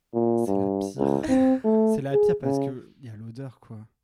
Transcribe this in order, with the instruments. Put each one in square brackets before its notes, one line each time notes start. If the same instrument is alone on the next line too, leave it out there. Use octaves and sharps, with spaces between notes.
[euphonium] A#2
G2
C#2
C4
A3
G#4
C#3